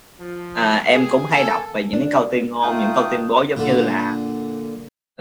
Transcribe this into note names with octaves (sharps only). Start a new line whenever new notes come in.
F3
G4 G#4
A#3 A4 G#5
D4
A3 D#4 F4 G5 D#6 F#6
A#2 D3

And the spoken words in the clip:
à, em cũng hay đọc về những cái câu tuyên ngôn những câu tuyên bố giống như là